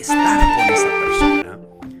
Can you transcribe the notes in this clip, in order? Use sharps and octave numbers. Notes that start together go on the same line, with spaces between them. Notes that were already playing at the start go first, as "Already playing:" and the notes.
D4 A5
A#5
A#5
A5
G5
A4
G4
D4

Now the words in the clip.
estar con esa persona,